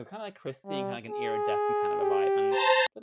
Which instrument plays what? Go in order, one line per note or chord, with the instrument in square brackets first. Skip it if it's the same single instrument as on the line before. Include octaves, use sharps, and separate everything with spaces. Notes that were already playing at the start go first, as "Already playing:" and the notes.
[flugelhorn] G3
G#4
[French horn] G4
[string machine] C5 A5 A#5